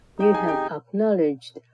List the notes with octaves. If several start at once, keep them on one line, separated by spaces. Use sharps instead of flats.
D#4 G4 G5
G#4 G#5
G4 G5